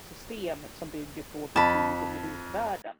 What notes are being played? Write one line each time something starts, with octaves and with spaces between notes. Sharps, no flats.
F2 A5 B5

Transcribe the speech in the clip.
system som bygger på betyg och meritvärden,